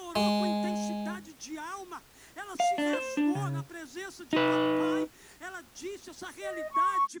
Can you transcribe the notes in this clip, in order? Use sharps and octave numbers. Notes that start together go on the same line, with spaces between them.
G#3
F5
D4
C5
D4
C#3
D#4 B4
D#5
C#6